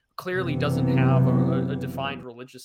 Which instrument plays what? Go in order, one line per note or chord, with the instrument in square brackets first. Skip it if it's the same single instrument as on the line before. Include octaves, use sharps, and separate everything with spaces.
[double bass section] F#1 C3 E3 B3